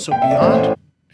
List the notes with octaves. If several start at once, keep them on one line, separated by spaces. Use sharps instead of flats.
G5
E5
D5
A1 A2 E3 C5